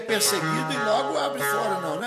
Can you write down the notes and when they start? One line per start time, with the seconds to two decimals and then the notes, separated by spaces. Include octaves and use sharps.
0.09 C#3
0.25 B2
0.41 D#3
0.73 C#3
1.39 C#3